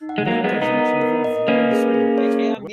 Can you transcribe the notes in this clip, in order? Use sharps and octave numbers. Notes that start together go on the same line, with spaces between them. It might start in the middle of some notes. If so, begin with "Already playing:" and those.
Already playing: D#4
F#5
G#3
F#3 A#3
A#4
G#3 B3
D#5
B3 D#4
A#4
A#4
D#5
A#3 C#4 B4
G#4
G#4
C#5